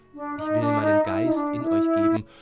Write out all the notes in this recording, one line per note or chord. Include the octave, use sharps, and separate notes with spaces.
D4
D#4
D4
D#4
E4
D#4
D4
E4